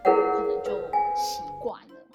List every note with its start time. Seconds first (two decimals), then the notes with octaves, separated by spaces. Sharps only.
0.05 E4 G#4 A#4 B4 C#5 F#5
0.66 B4
0.93 G#5